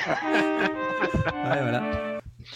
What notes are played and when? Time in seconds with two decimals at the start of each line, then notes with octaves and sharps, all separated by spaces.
0.23 D#4 G4
0.76 C5
1.32 D4 F#5
1.77 A3 D5